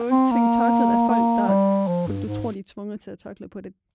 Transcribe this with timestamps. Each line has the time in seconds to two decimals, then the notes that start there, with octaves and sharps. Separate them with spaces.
0.12 C4
0.32 A#3
1.10 A#3
1.49 G3
1.87 F3
2.07 G2
2.26 G#2